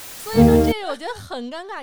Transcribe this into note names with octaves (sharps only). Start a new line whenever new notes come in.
D#2 D#3 A#3